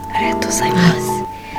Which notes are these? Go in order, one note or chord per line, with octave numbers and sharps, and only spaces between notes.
G#3 A#3 E4 G4
B2 D#3 F#4